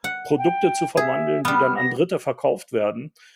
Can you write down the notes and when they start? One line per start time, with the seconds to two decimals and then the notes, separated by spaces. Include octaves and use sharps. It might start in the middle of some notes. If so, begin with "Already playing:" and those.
0.04 F#5
0.38 G5
0.97 G#4 E5
1.45 G3 B3 F6
1.77 A#6